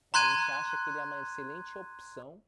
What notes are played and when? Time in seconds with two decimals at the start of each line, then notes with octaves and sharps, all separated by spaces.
0.14 A#5 C6 F#6 G#6 D#7